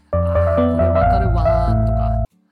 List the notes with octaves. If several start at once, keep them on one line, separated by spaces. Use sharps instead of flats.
F2 D5
F2 D5
E5
B3 D5
F2 E5
E5
A1 F5
A1
A1 E5
A2